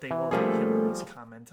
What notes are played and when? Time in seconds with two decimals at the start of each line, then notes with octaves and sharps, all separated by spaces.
0.11 E3
0.31 F3 G3 A3 A#3 C#4 G#4